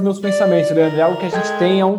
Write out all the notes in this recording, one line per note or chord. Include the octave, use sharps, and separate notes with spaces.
D5
A#4
G#3 A4 G5 G#6